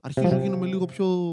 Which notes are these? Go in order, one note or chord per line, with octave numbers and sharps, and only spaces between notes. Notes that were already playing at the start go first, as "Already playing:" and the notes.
C3
F3
C3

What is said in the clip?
Αρχίζω γίνομαι λίγο πιο